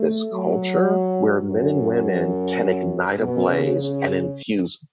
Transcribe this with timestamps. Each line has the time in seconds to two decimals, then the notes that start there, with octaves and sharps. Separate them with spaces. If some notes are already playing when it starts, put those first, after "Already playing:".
Already playing: A3
0.33 F#3
1.47 F#2
3.19 B2
3.47 C#3
3.76 C#3